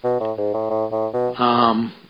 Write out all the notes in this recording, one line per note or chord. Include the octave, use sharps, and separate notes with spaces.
B2
A2
G#2
A2
A2
A2
B2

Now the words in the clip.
Um,